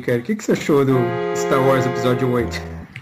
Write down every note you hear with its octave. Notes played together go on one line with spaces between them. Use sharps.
F3 G#4
E2